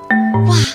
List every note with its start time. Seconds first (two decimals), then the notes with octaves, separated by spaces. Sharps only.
0.11 A3
0.34 A2